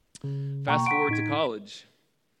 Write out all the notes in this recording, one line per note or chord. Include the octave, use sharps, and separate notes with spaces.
C#3
B2 A#3 G5 A#5 C#6
F#5 C6 B6 D7
A2 D#4 G#6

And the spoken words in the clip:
Fast forward to college.